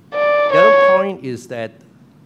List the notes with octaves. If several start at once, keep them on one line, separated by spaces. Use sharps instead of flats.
D5
C#5